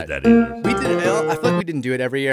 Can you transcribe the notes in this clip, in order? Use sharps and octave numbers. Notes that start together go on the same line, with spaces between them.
A#3
G3
F3
D#3
F3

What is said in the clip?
did that either, We did. I feel like we didn't do it every year.